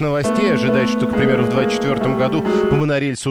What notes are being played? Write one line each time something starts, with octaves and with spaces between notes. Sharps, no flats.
A3 B3
A3 B3
G#3 A#3
G#3 A#3
G3 A3
F#3 G#3